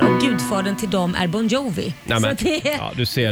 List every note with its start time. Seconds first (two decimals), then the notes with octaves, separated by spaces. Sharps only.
0.02 B2 B3